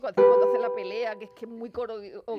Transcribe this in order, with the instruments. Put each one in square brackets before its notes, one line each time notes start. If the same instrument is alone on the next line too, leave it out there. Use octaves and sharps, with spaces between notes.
[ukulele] G4 B4